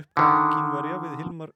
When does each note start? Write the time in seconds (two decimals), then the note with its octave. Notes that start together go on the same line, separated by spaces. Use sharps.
0.17 D3 D#3